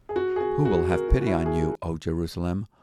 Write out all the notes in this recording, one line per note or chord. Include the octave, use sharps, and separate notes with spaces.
G#4
F#4
G#4
F#4
F#4
A#4
F#4
F#4
E4
G#4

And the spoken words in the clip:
Who will have pity on you, O Jerusalem,